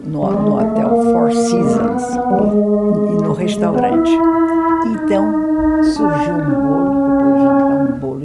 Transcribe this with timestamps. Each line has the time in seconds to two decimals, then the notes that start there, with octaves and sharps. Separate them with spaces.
0.22 G3
0.34 G#3
0.60 A3
0.76 A3
0.86 A#3
1.57 G3
1.64 G#3
1.72 A3
1.80 A#3
1.88 B3
2.13 B3
2.30 G3
2.39 G#3
3.41 G#3
3.58 G#3
3.74 B3
3.91 E4
4.94 D#4
5.96 D4
6.39 D4
6.48 C#4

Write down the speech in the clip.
no, no hotel Four Seasons e no restaurante. Então, surgiu um bolo, depois de jantar, um bolo